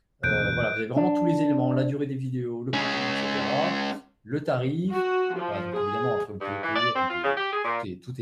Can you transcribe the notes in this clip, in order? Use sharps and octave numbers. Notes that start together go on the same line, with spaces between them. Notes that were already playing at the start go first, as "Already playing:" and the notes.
E1 D2 F#6 G6 D7
D4
G#3 C#4
F#4
F3
G#4
G2
E3
D5
C4
F4
C#3
G4
G#4
A#2